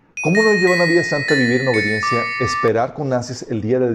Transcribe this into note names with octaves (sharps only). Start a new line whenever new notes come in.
D#7
A#6
B6
A6
C#7
D6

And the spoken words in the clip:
¿cómo no lleva una vida santa vivir en obediencia, esperar con ansias el día de